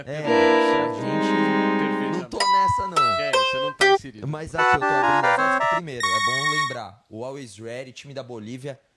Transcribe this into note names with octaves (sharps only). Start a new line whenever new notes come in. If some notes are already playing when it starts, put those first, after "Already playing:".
A#3 D4 E4 A#4 B4
G3 G#3 C4 D#4
B5
E5
C5
G4
F#4 B4 F#5 A5 E6 F#6
D4 G4 A5
D4 F4 G#5 A#5
B4 D5 F5 G5 A#5
C4 C5 C#5
D5 E5 A#5
C#6 A#6